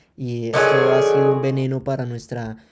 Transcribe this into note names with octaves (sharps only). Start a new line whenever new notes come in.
D3 D#3 F#3 G#4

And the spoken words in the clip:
Y esto ha sido un veneno para nuestra,